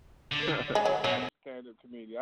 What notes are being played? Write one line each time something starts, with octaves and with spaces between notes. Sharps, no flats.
D3
G#3
F#3
B2 F#3